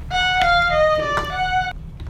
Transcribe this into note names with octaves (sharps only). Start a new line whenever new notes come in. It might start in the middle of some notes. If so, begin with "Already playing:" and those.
F#5
F5
D#5
D5
F#5